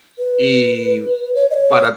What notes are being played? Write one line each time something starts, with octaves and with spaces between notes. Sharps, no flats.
B4
C#5
D#5
C#5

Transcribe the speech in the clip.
Y para